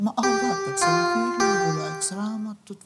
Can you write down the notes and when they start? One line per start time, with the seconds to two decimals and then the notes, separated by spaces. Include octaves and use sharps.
0.23 G4
0.82 F4
1.40 G4